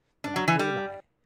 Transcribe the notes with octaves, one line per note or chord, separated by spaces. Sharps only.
D4
F#3
E3
G3